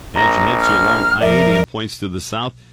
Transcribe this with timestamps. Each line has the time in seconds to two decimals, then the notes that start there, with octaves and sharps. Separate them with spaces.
0.16 A#1 A#5 A#6
0.60 F6
1.21 F2 A#4 D5 E5